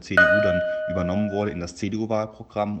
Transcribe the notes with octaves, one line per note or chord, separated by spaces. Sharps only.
D#5 F#6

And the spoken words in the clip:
CDU dann übernommen wurde in das CDU-Wahlprogramm.